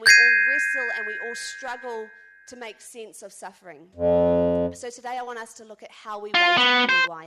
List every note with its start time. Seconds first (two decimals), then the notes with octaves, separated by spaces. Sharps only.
0.06 G6 G#6 A#6 C7 D#7
3.95 F2
6.35 F4
6.57 B3
6.89 C5